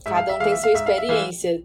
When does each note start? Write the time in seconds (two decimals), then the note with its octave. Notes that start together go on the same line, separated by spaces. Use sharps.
0.06 G#2 E5
0.17 F5
0.29 E5
0.40 E3 G#3 F5
0.52 E5
0.63 F5
0.74 G#2 E5
0.86 F5
0.98 E5
1.09 E3 G#3 F5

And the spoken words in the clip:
Cada um tem sua experiência.